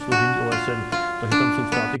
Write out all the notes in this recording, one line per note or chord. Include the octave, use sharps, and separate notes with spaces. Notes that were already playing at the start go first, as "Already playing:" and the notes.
Already playing: D4
F#4
F4
F4
D4
B3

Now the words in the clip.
složení OSN. To, že tam jsou státy,